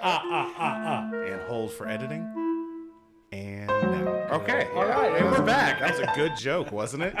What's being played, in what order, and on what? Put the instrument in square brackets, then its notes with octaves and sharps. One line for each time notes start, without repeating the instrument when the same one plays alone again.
[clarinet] F4
A3
A#4
A3
E4
[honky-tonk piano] C5
F#3
D#5
B4
D6
A4
F#2
D3
G6
B4
A5